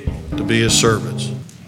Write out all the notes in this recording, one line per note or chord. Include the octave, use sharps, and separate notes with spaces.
D#2
D1 D2 E3 D4
D3 G#3 A3 B3
G#2 C3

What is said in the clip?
to be His servants.